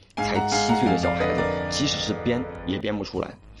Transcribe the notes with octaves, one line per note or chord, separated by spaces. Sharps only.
G#2 F5 G#5
F#5 A#5
G#2 F5 G#5
F#5 A#5
F2 F5 G#5
D5 F5
D3 B4 D#5
A#4 D5